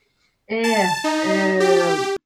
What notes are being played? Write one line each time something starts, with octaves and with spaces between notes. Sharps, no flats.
A5
D#4
G4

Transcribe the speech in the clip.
É, é,